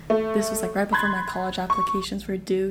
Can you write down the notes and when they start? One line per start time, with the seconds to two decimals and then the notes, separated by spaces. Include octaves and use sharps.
0.10 A3
0.93 B5 C6 F#6 G#6 A6
1.70 C#6